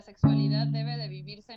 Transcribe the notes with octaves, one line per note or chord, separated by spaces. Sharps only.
D3 A3 C#4